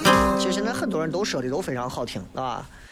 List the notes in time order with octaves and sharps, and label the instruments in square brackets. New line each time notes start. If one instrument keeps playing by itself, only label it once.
[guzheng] G3 C4 G#4